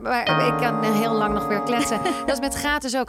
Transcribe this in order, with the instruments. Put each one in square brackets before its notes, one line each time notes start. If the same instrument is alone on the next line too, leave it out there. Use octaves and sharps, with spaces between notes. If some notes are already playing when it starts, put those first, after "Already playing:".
[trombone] D3 [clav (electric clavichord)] D#3 D#5 [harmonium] A#3 C#4 [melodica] G#4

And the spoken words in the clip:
Maar ik kan heel lang nog weer kletsen. dat is met gratis ook.